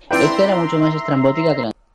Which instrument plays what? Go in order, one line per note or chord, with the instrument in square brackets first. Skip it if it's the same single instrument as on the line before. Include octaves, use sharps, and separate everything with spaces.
[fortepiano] C4 B4 [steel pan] E4 D5 G5 [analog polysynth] E5 A#5 C6